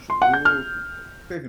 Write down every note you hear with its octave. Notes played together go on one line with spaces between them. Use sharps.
C6
F#5
G6
F6